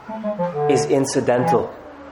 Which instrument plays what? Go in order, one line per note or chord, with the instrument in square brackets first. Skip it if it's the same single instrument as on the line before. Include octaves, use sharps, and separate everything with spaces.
[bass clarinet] A3
G#3
F3
D3
E3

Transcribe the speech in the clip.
is incidental